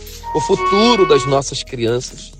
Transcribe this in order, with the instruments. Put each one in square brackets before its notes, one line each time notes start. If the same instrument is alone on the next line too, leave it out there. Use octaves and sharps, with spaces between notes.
[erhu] A#5
[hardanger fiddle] F#4 [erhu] C#6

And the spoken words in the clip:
o futuro das nossas crianças.